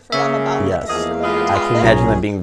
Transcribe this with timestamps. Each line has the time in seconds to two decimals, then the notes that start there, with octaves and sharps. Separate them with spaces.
0.12 C#3 A#3 C#4 E5
0.88 E2 F3 A#3 G#4 D#5 F5
1.22 G#3 B3 F4
1.83 B1 A#2 C#4 G#4 A#5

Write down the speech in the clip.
for them about like an unfamiliar topic. I can imagine that being